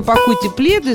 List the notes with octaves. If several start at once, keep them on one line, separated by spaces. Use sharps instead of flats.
B4